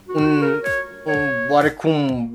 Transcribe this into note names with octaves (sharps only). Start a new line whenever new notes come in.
F#4
F#4
A#4
C#5
C#5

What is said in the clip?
un, un oarecum